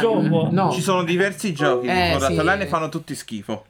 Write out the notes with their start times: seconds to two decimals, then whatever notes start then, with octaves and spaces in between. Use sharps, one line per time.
0.10 D#3 F#3 G3 A3 C#4 D#4
0.32 A#2 D3 F#3 G#3 A3
0.60 F#4
1.59 F#4 B4 F#5 C#6
1.94 F2 F5 A#5
2.31 G#4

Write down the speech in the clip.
gioco. No. Ci sono diversi giochi di Eh, Sword Art sì. Online e fanno tutti schifo.